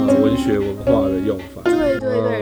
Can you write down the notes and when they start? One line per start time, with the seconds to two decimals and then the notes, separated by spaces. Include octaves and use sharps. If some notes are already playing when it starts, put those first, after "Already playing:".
Already playing: C4
0.08 C#4
0.87 C#4
1.66 F4